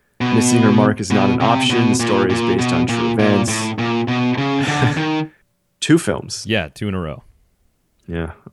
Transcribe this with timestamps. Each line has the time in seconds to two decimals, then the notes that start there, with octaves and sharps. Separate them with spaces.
0.21 B2
1.11 B2
1.41 C3
1.70 B2
2.00 A#2
2.30 A#2
2.59 B2
2.89 A#2
3.19 A#2
3.48 A2
3.79 A#2
4.08 B2
4.38 C#3
4.68 D3
4.97 D#3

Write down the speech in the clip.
Missing her mark is not an option. The story is based on true events. Two films. Yeah, two in a row. Yeah.